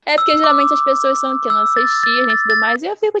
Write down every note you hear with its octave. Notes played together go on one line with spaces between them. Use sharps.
E6
D6
E6
A6
A6
A6
A6